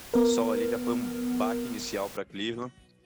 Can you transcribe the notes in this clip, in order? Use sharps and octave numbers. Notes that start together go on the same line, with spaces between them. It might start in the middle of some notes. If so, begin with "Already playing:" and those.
B3 A#4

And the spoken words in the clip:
só ali já foi um baque inicial para Cleveland.